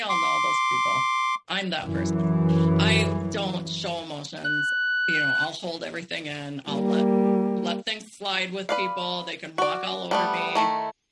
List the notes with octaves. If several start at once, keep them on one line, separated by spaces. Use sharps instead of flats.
C6 D6
F#2 E3
F#6
G3 A#3
B4 D5 F5
F#4 D5
G3 A3 B3
D#3 A3 E4